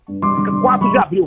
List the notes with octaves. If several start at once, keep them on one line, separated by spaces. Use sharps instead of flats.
G2
G3 C6 D6
D3
D3
G3
G3 B5 C#6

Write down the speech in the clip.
4 de abril.